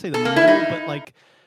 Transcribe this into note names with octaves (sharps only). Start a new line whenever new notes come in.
A4
A#3
E4
D#4